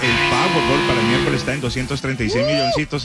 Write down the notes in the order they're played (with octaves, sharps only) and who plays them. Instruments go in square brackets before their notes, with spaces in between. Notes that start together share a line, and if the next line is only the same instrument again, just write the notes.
[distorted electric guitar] F4 B4